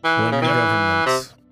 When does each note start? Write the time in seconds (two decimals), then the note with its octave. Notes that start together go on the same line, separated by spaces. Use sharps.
0.04 E3
0.32 C#3
0.42 E3
1.06 C3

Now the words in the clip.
Blame your Yep. governments.